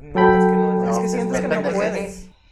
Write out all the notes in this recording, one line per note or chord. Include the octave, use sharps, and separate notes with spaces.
F#3 A4 G5 B5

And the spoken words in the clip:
No, es que no es No, es que sientes que no puedes.